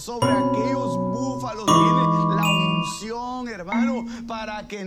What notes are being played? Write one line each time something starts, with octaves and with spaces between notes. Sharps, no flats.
B2 C4 C#4 B5
E3 G#3 D#4 B5 C#6 D6
D#7 F7
A#3